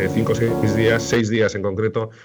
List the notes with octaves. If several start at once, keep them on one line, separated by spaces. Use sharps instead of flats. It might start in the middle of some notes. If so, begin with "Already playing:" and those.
Already playing: D2 D3 F3 A#3 C#4
D2 D3 F3 A#3 C#4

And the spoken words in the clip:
5 o 6 días, 6 días en concreto,